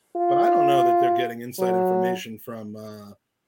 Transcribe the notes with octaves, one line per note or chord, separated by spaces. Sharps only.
F4
F#3